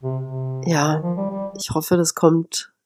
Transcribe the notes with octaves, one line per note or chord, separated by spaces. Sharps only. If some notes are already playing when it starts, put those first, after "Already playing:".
C3
C3
D#3
F3
G3
G3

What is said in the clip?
Ja, ich hoffe, das kommt